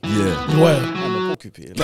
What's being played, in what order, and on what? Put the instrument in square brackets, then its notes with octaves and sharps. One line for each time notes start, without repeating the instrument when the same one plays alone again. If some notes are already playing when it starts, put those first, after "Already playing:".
[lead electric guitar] E3
B3
F#3
E3
F#3